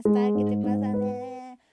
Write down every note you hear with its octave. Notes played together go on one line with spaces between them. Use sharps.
G#3
G#2
G#2
B4